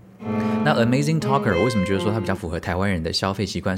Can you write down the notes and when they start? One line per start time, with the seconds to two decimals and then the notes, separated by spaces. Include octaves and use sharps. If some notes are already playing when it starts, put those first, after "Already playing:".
0.22 G#2 B2 A3
1.21 B2 G#3
1.51 C5
1.94 F3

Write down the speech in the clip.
那 Amazing Talker 为什么觉得说它比较符合台湾人的消费习惯？